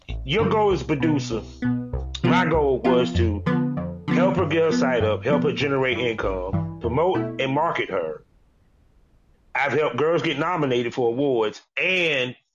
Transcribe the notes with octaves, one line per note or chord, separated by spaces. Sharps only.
A1
G2 D3 G3
C2
B2 B3
C2
B2 B3
C2
C3 F3 B3 F4
C2
C3 F3 B3 F4
F2
D3 F3 B3
F2
D3 F3 B3
G2
F3 B3
G2
F3 B3
A1
G2 E3
A1
G2 E3
E2
B2 A3 E4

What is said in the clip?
your goal as producer, my goal was to help her get her site up, help her generate income, promote and market her. I've helped girls get nominated for awards and